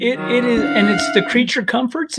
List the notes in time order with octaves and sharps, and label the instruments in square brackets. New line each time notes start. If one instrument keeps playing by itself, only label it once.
[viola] D#3 F#3
[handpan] C#4 D4 E4 [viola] F5 F#5
[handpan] E5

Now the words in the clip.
It it is and it's the creature comforts.